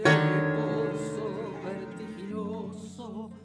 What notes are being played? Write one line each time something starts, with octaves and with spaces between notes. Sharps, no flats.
D3 D#3 F#4 A4 C#5 D5